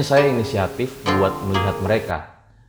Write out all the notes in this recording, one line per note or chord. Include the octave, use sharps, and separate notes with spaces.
C#3 G3 A5
D3 F3 C4 F4
A#3 G#4